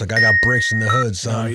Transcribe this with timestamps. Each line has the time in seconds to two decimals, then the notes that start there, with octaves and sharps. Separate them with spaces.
0.17 A#6
0.89 E6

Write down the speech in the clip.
Like I got bricks in the hood, No, son.